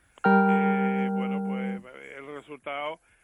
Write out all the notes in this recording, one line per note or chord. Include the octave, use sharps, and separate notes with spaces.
G3 A#4 G5 F6